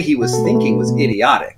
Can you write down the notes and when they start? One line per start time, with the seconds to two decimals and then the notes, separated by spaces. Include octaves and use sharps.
0.22 B2 F#4
0.33 A4
0.38 A3
0.45 B4
0.55 A3
0.72 B2
0.88 B2